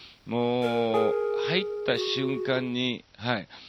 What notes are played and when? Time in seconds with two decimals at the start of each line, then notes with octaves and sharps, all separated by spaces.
0.62 A#4
0.94 G#4 A#4
1.95 F#4